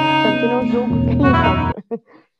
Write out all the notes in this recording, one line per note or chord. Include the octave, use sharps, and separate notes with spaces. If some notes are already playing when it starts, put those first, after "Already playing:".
Already playing: C#3 D#4
B3
A3
E1
F#2 F#4
E4
D#4